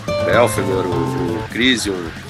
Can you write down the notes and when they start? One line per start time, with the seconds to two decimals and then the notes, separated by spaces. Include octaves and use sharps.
0.08 D5
0.20 A2
0.33 C5
0.56 C3 A4
0.92 C3
1.28 A2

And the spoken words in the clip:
Belfegor, o, o Crisium,